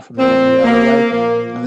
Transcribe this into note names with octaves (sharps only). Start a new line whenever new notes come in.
A#2 F3 C4
A#3
A#2 F3 A#3